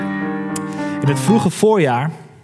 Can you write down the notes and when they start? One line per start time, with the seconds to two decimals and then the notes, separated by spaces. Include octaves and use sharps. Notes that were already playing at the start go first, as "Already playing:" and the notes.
Already playing: D#3 G3 D4 G#6 A#6
0.21 D#3
0.49 D#3
0.78 D4
1.06 C3 A#5
1.28 G#5